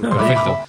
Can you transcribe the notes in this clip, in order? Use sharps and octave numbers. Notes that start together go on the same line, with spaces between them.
C6
E5 B5 D6
B5 D6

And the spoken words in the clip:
Callejo.